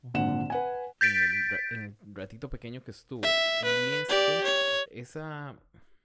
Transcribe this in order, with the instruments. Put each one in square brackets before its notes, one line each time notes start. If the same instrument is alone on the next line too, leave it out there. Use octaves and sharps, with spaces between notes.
[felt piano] G#1 A#2 D3 F#5 E7
B4 F#5 G#5
[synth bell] G6 A6 B6 D7
[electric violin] E5
B4
G4 D5
C#5